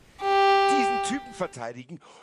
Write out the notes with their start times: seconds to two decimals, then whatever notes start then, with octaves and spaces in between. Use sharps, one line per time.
0.22 G4